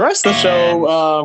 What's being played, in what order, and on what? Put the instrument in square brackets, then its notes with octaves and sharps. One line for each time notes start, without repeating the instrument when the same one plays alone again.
[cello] D#2 A2 [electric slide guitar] C#5 E5 [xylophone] F5 D6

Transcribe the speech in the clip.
rest of the show uh,